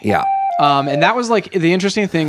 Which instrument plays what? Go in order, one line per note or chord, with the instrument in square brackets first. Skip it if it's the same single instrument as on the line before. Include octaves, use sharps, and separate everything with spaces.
[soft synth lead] G5
F5
D5